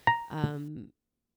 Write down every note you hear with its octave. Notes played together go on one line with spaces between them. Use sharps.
A#5